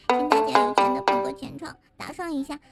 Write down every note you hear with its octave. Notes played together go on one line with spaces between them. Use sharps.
B3
A3
G#3
G3
G3